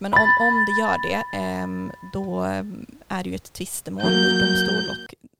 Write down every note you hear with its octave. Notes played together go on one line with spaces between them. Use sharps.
B5 A6
F#3 A#3 G6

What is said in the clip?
Men om, om det gör det, ehm, då är det ju ett tvistemål vid domstol och